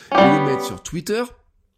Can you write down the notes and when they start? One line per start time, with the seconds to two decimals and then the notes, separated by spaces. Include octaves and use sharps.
0.11 C#4
0.15 G4
0.18 G3
0.21 B3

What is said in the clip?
et le mettre sur Twitter